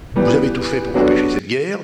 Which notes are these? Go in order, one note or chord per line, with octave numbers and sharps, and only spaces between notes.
E3 G3 B3
F#3 B3 D4 F#4 A4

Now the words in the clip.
Vous avez tout fait pour empêcher cette guerre.